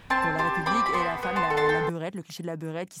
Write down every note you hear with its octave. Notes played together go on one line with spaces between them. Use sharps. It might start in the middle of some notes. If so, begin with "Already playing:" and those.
C4 A5 C6
G4 A5 C6
C4 B5 D6
B5
B3 A5 C6
B3
A5 C6
A4
A5 C6
G5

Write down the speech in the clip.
pour la République et la femme la, la beurette le cliché de la beurette qui